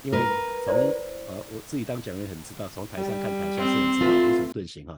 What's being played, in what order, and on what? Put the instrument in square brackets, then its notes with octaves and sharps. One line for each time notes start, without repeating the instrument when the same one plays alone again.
[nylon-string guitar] A#4 B4
[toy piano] E4 C5 D5
[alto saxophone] G3
[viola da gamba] C4
[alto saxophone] A3 [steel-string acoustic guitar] F4 B4